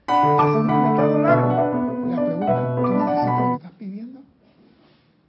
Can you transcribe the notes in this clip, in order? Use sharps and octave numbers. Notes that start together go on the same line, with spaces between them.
D4 F#5 B5
D3
D3 A5 D6
A3
D3 F#5 B5
A3
D3 D5
D4
B2 B4 E5
D4
F#5
D4 B4 E5
B3
B3 B4
B3
D4 D5
D4
F#5
B2 B4 E5
B2
B3
D6
D4 B5
A5
D4 D5 F#5
B2 A5
F#5 B5
B3 B5